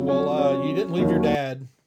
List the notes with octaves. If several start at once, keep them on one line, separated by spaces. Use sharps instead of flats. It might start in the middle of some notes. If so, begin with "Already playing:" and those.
Already playing: F2 C#3 F#3
C#4
C#4
D#2 D#3 F#3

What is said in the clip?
Well, uh, you didn't leave your dad